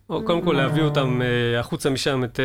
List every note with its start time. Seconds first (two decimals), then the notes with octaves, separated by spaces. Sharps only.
0.19 A3
0.30 F#4
0.42 F3
0.54 D#3
0.66 D3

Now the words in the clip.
קודם כל להביא אותם החוצה משם,